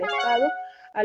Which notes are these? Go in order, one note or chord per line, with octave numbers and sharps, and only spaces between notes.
G#4
F5
C#5
F#5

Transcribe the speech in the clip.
estado, a